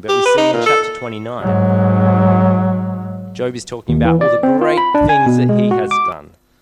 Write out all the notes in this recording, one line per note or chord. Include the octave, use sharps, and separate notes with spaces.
G4
B4
D#4
A#2
A4
G#2 F#3
D#2
E3
D5
C4
F4
B5
D4
G#5
B2
G#3
F#4
D6